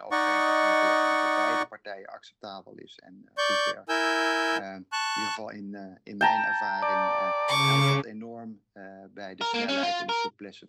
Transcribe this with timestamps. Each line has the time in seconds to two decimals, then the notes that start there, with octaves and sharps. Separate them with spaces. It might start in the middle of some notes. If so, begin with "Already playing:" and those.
0.11 D#4 D5 D#5 F#5 C#6
3.38 D5 C#6 G6
3.89 E4 A#4 G#5 E6 G6
4.92 A5 C#6 F#6
6.21 G5 A5 A#5
6.82 D5
7.49 C#3 C#6 D6
9.41 A#4
9.54 A#3
9.69 C#4
9.83 F4
10.09 A#4